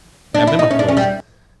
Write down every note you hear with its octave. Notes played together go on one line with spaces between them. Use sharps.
D4
E4
D#4
C#4
D4
C#4
G3